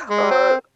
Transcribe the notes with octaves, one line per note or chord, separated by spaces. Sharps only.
G#3
C4